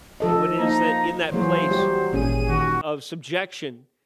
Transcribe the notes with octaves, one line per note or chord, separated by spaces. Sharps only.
F3 A4 D#5
A#3 D#4 A#5
E3 F#3 A#3 G#4 C5
G3 G4
G#1 A#2 C#4 G#4 D#7
D#3 F#4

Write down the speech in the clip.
and when it is in that place uh, of subjection